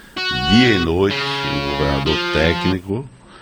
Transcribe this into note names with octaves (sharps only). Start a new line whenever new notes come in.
F#4
C#3
F3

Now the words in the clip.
dia e noite, um governador técnico,